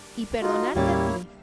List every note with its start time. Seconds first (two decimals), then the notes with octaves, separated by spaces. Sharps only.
0.42 D#4 F4 F#4
0.75 D#2 A2 G3 A#3 C#4 E4 C#5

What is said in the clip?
y perdonarte a ti